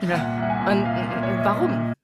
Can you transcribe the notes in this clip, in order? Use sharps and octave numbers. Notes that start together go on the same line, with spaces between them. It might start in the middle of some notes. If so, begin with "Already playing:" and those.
Already playing: C2
A#2 F#5
C2
F#5
G#5
A#2
C2 F5
A#2
C#5
C2
D#5
A#2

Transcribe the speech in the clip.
Ja. Und warum?